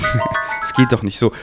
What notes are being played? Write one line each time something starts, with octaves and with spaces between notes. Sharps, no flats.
D#5 D#6 F#6 B6
D#5 E5 A#5 C6
C#6 D#6 F#6 G6 A6 B6
A5 A#5 F#6 B6 C#7
E6 G#6
G#5 C6 F6 G6 G#6